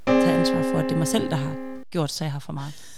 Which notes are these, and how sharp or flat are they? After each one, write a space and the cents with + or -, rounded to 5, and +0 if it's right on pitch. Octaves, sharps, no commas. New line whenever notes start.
C4 +0 G#4 -25 D5 +0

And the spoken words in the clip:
tage ansvar for, at det er mig selv, der har gjort, så jeg har for meget.